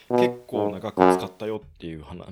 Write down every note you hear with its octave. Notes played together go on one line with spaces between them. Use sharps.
B2
G#2
F#2